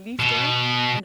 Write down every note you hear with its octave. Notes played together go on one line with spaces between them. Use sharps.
B2